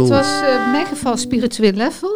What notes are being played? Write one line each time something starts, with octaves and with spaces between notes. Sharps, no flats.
D4 G4
B3
B3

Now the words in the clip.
het was eh, in mijn geval spiritueel level.